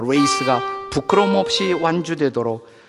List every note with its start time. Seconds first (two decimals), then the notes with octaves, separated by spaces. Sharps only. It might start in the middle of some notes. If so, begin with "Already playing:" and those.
0.15 G4
1.09 A#4
1.57 C5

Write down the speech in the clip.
레이스가 부끄럼 없이 완주되도록